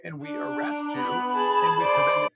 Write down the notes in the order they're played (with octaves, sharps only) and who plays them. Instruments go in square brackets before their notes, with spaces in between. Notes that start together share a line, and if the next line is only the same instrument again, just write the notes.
[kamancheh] D4
[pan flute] A#5
[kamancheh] B3 [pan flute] B5
[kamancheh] G#4 A5
C5 D5